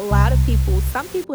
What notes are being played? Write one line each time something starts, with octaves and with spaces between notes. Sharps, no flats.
C2